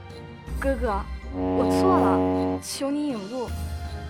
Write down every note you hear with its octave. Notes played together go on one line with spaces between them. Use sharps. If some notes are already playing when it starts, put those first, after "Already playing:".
F#2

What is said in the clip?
哥哥，我错了，求你引路。